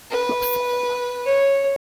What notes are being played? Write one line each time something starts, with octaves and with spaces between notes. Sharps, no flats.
B4
C#5